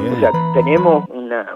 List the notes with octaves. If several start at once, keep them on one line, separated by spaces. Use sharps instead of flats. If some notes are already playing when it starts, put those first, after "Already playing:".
Already playing: C#4 B4 B5
A#3
A#5
E3 B4 B5
E3
F#3 B4 B5